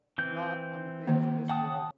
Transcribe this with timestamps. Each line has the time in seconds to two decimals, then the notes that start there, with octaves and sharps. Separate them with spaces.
0.18 E3 C4 G6
1.07 D#3 A#3
1.49 F#5 G5 A5 D#6